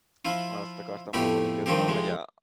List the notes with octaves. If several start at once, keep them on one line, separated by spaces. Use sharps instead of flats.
F3 E4 F4
F2 A2 A3 B3 G4 B5
G2 D#3 F3 C4 G4
F2 C3 G#3